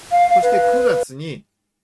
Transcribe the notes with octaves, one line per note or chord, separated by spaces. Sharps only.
F5
F5
B4